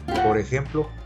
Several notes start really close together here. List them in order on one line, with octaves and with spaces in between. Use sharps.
F4 G4 E4 F#5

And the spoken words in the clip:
Por ejemplo,